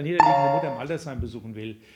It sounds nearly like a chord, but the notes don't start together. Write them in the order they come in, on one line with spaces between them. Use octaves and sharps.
A5 A#5 F5 C#5